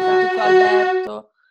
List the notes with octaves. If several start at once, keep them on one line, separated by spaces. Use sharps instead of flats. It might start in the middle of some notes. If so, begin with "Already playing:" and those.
Already playing: F#4
F#4